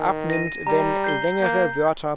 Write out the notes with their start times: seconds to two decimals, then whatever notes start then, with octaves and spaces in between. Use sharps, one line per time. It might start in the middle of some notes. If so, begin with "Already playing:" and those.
Already playing: D#3
0.30 A#6 D#7
0.67 G3 A#5
1.04 G6 C7 G7
1.41 A#3 G6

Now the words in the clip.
abnimmt, wenn längere Wörter